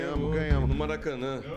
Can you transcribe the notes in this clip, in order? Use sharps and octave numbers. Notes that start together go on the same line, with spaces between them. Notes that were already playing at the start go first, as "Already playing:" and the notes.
A#1 E3
C#2 C#3
A3